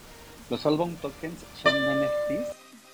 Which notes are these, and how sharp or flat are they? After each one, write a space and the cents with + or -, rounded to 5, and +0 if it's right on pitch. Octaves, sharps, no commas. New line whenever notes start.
D5 +20